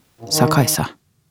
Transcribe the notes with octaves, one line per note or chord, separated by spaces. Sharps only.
A#2
G2
D#3